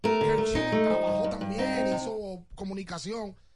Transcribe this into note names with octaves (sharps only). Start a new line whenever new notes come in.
A3 A#4
D3
A3
A#2 D#4
A3
F3
G2
G2
G2
C4 D#4
C4
C3